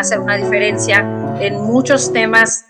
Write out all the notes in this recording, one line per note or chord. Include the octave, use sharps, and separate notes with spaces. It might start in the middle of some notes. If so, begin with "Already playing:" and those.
Already playing: G3 C#4
B2
A3 F#4
A2
A3
C#3
C#3
B3
E3 F#4
B3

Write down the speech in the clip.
hacer una diferencia en muchos temas